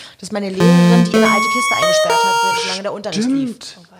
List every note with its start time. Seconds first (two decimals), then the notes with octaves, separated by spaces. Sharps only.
0.60 F3
1.14 A3
1.26 C#6
1.82 D#5
2.10 A#4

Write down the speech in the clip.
dass meine Lehrerin die in eine alte Kiste eingesperrt hat, solange der Unterricht lief.